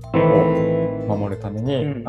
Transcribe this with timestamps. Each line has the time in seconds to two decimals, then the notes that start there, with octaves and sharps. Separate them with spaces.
0.14 D#3 E3 A3 C4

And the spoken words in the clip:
を守るために、うん。